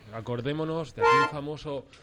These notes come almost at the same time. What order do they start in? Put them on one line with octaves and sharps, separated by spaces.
A#4 A5 C6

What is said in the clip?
Acordémonos de aquel famoso